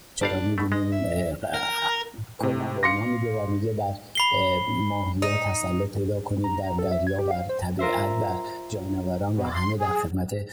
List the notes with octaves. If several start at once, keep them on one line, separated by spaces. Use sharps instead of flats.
G1 G3 D4 F5
B2 A3
G#3 D#5
E5
A#4
A2 C3
F5 C6 D6 A#6 C#7
B5 C7 G7
D#4
A#5
A#5
A4
E5
G#6
G4
F5
C5
F4 A#4 C5 E5
B2
C6
G#4